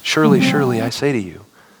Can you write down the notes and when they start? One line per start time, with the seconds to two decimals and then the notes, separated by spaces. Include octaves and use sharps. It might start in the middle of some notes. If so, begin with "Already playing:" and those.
0.23 A3
0.29 F#3
0.34 C3
0.40 C4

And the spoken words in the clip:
Surely, surely, I say to you,